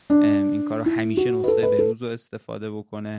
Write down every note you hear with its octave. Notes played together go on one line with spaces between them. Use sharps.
D4
E4
F#4
B4
A4
B4
A4